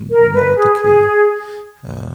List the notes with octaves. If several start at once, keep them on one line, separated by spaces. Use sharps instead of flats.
A#4
B4
G#4
G#4